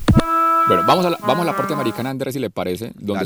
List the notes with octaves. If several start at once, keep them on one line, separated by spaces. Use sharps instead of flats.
E4
G#3
G3
G#3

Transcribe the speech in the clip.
Bueno, vamos a la, vamos a la parte americana, Andrés, si le parece, donde Dale.